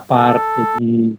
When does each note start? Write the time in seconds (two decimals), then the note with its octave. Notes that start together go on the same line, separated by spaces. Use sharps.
0.15 A4